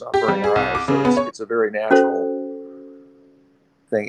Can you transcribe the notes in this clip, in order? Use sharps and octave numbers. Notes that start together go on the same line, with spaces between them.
G4
G3
G#4
C2
D6
C#3
B3
C#5
C#4 F#4 A4 C5